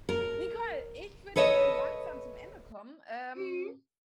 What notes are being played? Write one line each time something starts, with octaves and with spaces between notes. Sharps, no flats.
A#4
A4 B4 C#5 D#5 E5